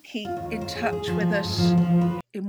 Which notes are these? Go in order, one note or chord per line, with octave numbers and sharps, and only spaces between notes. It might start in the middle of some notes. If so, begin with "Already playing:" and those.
F4
D#2
C5
G#4
G#4
F3
G#2
F3
F3
B4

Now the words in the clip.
keep in touch with us in